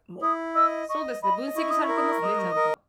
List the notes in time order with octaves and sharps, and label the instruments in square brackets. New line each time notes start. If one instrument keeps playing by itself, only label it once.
[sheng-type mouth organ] E4 [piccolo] D#6
[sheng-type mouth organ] D#5 [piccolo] E6
[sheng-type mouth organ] D#5 [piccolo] C#6
[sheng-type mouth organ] D#5 [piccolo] B5
[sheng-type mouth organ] E4 [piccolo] C#6
[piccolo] D#6
C#6
[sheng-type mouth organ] A#4
[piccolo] D#6
C#6
[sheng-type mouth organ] D#5 [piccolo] D#6
[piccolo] C#6
[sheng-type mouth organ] A#4 [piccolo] D#6